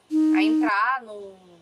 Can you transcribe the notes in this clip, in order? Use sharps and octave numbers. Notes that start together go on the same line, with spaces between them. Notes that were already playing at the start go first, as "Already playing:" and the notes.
D#4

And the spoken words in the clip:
a entrar num,